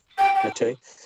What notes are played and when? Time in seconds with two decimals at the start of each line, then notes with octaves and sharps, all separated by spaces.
0.18 G5
0.35 G5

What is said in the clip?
¿cachai?